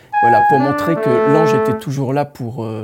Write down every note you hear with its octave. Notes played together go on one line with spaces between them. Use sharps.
G#5
D4
A3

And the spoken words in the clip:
Voilà, pour montrer que l'ange était toujours là pour,